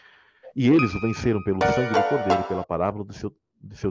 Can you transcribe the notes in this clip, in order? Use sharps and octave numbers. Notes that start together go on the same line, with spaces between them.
D#6 D7 D#7
B3 A#4 D5 F#5
A3 B4 F5
G3 E5 F5